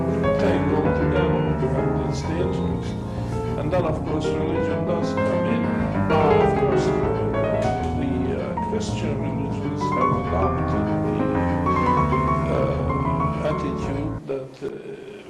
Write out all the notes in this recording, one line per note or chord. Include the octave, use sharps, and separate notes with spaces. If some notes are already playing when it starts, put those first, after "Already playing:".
Already playing: F2 C3 E3
G#3
G#1 C#5
F#2
D3
G3
D#2 B4
D3
F3 A#4
D#2
D2
C3
D#3 G#4
D2
F#1
F2
C3 A#4
F3
A#1
G#2
F3
A#1
E1 A4
D#2
D3
E1
F#2
D#3
G3 A#4
F#2
G#2 B4
E3
G#3
C4
G#2 C5
F3
A#3
G#2
G#1
G2
E3 A#4
A4
G#3
G#4
C#2 G4
C3 G#4
D#3 F#4
G3 G#4
A1 A4
G#2
E3 C#5
D#5
A3
E5
E1 F#5
E2
B2
F#3
G#2
F3
A3 A#5
G#2
A#1
A2
E3
A3
G2
D3
F#3 B5
B3 C6
C#6
E1
E2
C3 D6
D#3
G#2
D#3
G#3
C4
F2
D3
F#3 C#6
C6
B3
B5
D2 C#6
C3 C6
E3 C#6
D2
F1
E2
C#3 C6
C6
E3 B5
D2 C#6
D3
F#3 C6
A3
A1